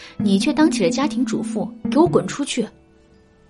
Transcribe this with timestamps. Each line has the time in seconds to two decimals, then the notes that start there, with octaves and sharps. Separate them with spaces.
0.20 G#3 A#3
0.40 A3 B3
0.61 A#3 C4
0.82 A#3 C4
1.03 A3 B3
1.85 G#3 A#3
2.06 D3 E3
2.17 F3